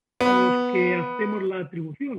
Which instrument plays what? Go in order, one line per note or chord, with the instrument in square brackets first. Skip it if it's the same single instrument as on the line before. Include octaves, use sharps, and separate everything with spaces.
[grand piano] B3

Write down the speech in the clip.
los que hacemos la atribución.